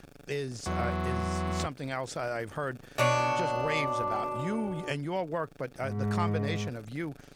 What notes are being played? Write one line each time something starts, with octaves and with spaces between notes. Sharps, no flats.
E2 F#3
B2 D4 C#5
G#2